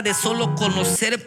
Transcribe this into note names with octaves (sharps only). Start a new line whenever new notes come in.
G#5 B5 C6 E6 F#6 G#6
F3 G#4 G5
D3
F#2 F3 G#5 C#6 G6
A4 A#4 F5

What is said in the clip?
de solo conocer